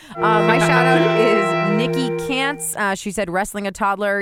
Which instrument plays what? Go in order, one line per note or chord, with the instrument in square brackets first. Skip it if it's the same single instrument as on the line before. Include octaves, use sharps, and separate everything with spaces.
[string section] E3 [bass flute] F4 [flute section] A#4 G5 [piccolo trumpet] E5